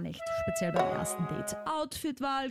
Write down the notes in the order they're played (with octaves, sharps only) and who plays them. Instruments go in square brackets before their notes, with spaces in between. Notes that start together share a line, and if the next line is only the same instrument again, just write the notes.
[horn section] E5
[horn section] G#3 [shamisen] F#4 C#5